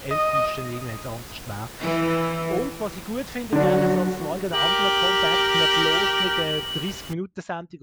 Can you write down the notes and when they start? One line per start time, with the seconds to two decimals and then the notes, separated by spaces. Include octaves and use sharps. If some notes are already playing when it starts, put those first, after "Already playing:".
0.11 D#5
1.81 E3
3.53 D3 F#3 D4 F#4
4.53 G4 A#4 F#7